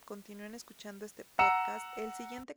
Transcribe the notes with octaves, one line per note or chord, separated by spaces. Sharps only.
F#5 A#5 E6 C#7 E7